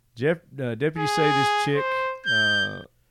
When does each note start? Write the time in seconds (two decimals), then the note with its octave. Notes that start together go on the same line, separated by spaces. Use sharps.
0.98 G#4
1.76 C5
2.26 G6